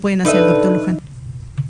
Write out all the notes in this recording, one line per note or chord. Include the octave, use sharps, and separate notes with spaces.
D3 D#4 B4 D#5 E5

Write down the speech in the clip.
pueden hacer, doctor Luján?